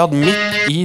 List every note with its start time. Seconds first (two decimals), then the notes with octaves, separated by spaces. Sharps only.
0.23 G#3
0.52 G#3